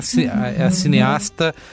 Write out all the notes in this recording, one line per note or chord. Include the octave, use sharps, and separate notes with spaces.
B3
G#3
E3
F#3
F#3
G#3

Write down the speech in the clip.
a, a cineasta